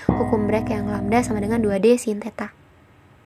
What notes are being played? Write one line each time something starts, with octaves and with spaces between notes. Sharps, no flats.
B1 G#2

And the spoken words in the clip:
hukum Bragg yang lambda sama dengan 2D sin theta.